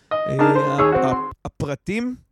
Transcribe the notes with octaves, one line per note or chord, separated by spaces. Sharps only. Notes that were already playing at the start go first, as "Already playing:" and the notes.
D#5
D4 D#4 G#4 A#4 A5
C5
D#2 G#4 C#5 E6
C4 F#4
C6